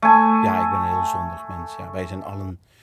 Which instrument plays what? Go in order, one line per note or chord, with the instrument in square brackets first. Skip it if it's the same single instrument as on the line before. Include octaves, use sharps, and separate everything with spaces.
[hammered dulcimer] A3 G#5